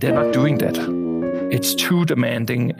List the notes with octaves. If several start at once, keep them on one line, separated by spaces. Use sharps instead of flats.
A2
D#5
A#2 D5
A2
E2
E2
F2
E2
F2 C#5
F2
F#2
F#2
F2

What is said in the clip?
they're not doing that. It's too demanding.